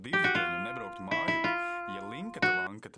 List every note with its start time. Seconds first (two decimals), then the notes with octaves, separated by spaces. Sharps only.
0.13 G4
0.24 F#4
0.35 F4
1.11 E4
1.28 E4
1.44 F4
2.42 F#4